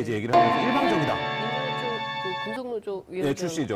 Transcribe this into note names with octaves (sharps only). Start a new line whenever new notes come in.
D2 C3 A#3 F4 C#5 A5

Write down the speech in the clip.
이제 얘기를 하면서 일방적이다. 민주노총 그 금속노조 위원장 네, 출신이죠.